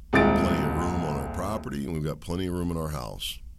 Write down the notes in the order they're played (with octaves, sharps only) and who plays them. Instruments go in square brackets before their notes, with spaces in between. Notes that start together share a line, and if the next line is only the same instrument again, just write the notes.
[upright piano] D#1 C2 G#3 A6 D7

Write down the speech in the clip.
plenty of room on our property, and we've got plenty of room in our house.